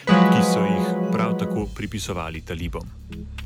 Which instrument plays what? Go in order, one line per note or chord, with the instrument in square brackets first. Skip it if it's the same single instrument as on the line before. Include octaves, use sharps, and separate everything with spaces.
[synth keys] F3 F#3 G#3 B4